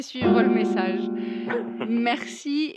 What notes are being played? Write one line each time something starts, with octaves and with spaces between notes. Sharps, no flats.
G3 G#3 A#3 F4 F#4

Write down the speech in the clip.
suivre le message. Merci